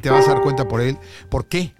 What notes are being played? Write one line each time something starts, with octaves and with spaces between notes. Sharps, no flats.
G4 A#5